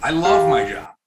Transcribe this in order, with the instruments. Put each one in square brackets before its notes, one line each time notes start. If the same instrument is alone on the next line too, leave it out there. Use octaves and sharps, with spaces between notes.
[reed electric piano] G4 F5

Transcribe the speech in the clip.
I love my job.